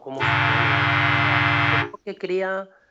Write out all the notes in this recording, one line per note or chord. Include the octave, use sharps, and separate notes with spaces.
G2 A#2 C#3 D4